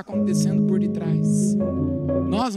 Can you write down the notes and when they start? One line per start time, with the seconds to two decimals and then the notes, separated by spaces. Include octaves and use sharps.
0.12 G#2 C#5
0.31 D#3
0.49 G#2
0.68 F#3
0.87 G#2
1.04 D#3
1.23 G#2
1.41 F#3
1.60 F2 C#5
1.79 D3
1.96 F2
2.09 C#5
2.15 F#3